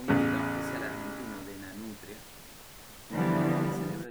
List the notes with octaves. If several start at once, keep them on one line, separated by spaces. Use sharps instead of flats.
A1 E2 C#3
D3 E3 F3 G3 B3